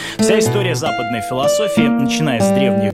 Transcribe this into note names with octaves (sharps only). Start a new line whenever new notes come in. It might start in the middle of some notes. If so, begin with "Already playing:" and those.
A3
B2
F5
D5
A#3
G3